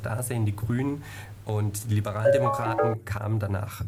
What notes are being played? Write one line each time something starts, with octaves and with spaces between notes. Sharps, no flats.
C#5 D5 F5
D#5 G#5 C#6
E4 E5 F#5
A4 B4 D5 G5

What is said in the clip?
da sehen, die Grünen und die Liberaldemokraten kamen danach.